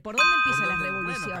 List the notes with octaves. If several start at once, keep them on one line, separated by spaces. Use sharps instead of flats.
C6 D#6 G6 D#7